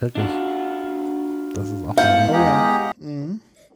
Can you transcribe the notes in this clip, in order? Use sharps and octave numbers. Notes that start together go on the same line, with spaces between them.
D4 F4 F#4
G#2 E3 B3 F5 F#5 G6
G#3 G4 A#5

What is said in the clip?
wirklich das ist auch so ein Riech. Oh ja. Mhm.